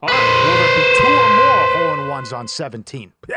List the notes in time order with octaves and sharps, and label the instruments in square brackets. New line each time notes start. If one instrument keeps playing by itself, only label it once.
[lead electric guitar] B4 C5